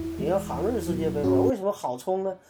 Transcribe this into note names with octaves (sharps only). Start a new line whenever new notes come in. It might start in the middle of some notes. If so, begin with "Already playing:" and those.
Already playing: E2 E4
E3 G#3
E2
B2 F#3
G#2 C#4 F#4